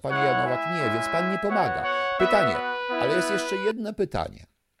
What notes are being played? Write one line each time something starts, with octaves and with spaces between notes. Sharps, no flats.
G#3 E4 C#5 F#5
E5 G#5
G#3 C#4 E4
B3 F#4 C#5 F#5
C#5 F#5
B3 F#4 B4 E5
B4
B3 E4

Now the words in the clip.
Panie Janowak, nie, więc Pan nie pomaga. Pytanie, ale jest jeszcze jedno pytanie.